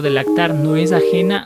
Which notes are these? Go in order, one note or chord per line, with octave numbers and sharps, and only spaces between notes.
G#4
D#4
D5
A#4
G4
G4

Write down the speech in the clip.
de lactar, no es ajena